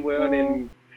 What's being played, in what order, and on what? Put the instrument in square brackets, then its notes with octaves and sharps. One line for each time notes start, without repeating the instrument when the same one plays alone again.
[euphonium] C#4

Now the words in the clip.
weón, en...